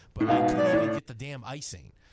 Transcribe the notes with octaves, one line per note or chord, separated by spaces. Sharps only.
A2
G#2 B2 F5
D5
C#5
A2 D5